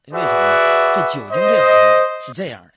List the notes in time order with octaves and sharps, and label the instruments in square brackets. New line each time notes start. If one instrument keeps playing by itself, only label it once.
[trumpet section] F#4 G#4 B4 D5 E5 F#5
C5 D#5